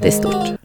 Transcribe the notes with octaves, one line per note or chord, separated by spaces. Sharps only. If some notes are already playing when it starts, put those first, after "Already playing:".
Already playing: G#2 D#3 G#3
G4
F#4
F4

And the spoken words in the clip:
Det är stort.